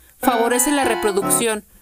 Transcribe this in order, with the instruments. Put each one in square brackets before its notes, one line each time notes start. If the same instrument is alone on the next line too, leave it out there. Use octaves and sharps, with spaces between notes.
[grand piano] B3 C4 [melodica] F#5 G5
[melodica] G#5 A5 B5
[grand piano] F4 F#5
[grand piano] D3 F#3 [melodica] C4 E5